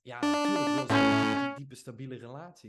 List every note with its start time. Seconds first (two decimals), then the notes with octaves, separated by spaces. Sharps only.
0.23 D4
0.90 A2 C#4